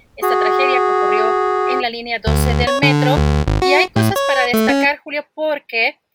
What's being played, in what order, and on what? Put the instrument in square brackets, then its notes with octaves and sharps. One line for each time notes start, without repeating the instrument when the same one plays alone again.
[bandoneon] F#4 G#4
[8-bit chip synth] D2
C#5
D3
D2
G#1
F#4
A2
C#5
A3
C#4